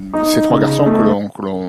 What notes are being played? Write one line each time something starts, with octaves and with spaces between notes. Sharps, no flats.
D#4
C#3
A3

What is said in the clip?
ces trois garçons que l'on